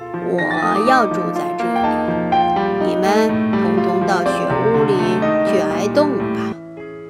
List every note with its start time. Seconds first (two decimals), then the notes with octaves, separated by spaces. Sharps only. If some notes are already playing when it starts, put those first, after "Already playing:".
Already playing: F4
0.14 F3
0.38 D#3 A#6
0.50 A6
0.63 A3 D#6
0.75 D6
0.87 D#4 D6
1.11 F3
1.36 F4
1.60 A#3
1.76 G5
1.83 D#4 A5
2.08 F3
2.32 F4 G5
2.56 G3
2.81 D#4
3.05 A3
3.29 A2
3.53 G3
3.77 F4
4.01 F3
4.26 C4 D5
4.50 C3
4.74 D3
4.99 A3
5.22 D#3 D#5
5.47 G3
5.71 A#2
5.94 G3
6.20 A2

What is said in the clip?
我要住在这里。你们通通到雪屋里去挨冻吧。